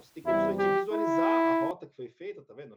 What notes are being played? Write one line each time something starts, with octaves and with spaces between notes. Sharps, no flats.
E2 C3 G3 E4
G4
E4